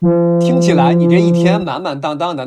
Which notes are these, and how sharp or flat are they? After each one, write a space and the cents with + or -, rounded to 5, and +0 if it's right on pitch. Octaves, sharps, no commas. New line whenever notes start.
F3 -35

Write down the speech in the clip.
听起来你这一天满满当当的。